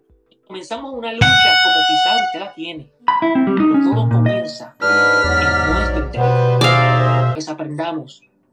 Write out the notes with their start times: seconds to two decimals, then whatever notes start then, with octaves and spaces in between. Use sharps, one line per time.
1.22 F#5
3.08 B5
3.22 E4
3.35 C4
3.47 G3
3.60 D#4
3.74 C#4
3.92 A#2
4.11 A#2
4.26 D#5
4.82 G#2 D4 B4 F6 B6
5.24 E2 G#2 F#3 D5
5.70 A#1
6.17 B2 G3 B3 B4 C5
6.61 D#2 G#4 C5 D5 E5 F5 A#5